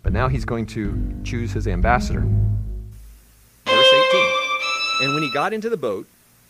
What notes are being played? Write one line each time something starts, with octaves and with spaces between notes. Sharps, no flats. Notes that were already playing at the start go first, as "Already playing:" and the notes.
A2
G1
G#3
G#1
C5
D6
E6